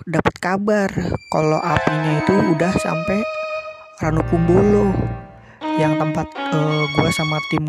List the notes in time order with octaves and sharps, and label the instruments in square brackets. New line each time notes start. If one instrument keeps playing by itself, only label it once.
[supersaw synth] D7
C5 E5 F#5 G#5 A5
D#4 E4 C#7
[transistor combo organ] D#5
[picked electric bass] A#1 [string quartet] A2 D#3 G3
[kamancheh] D#4
C#4
C#6